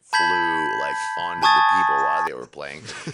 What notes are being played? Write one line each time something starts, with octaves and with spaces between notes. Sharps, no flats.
A5 B5 G6 G#6 B6 F#7
G#5 A5 C#6 D#6 G#6 A6